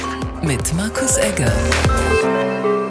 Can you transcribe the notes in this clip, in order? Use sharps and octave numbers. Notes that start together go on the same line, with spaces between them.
C#6
G4
C5
C#5
D5
E6
A4
C#5
G#4